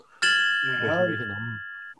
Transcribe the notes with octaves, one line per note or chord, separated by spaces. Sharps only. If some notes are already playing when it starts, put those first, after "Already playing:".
F6 G#6 A6 E7 F#7 G7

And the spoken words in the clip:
Naja, welche, welche Namen?